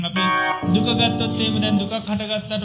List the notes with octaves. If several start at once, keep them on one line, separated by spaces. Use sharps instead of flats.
D#4 F#4 C#5 G5 C#6
G2 A#2 D3